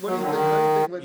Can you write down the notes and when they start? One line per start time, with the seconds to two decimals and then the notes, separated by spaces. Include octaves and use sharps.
0.07 F#3
0.15 D#3
0.22 D3
0.30 D#3